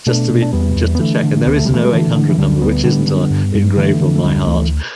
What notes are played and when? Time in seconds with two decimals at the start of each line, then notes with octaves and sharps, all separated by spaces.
0.07 B2 A3 D4
0.30 B2
0.42 D4
0.53 E2 G3 B3
0.76 E2
0.95 B3
0.99 D3 E3 A3
1.23 D3
1.46 D2 B3
1.56 A3
1.65 G3
1.70 D2
1.74 E3 A3
1.85 G3
1.92 D3 E3 A3
2.16 D3
2.29 E3
2.38 D2 D3 G3
2.61 D2 G3 B3
2.84 D3 G3 B3
3.08 D3
3.31 G2
3.55 G2
3.77 D3 E3 A3
4.01 D3
4.15 A3
4.23 D2 D3 G3
4.46 D2 E3 A3